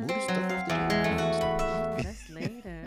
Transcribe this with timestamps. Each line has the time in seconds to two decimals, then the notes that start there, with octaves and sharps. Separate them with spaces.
0.09 C4
0.28 F#3
0.49 F5
0.70 E2
0.90 G#3
1.04 A3
1.18 F#4
1.41 B5
1.59 E5